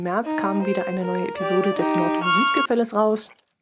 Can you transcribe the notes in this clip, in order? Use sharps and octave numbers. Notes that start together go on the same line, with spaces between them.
D#4
C5
A#4
G4 D5
D#4 G4
C#6 F6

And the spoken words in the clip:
März kam wieder eine neue Episode des Nord-Süd-Gefälles raus.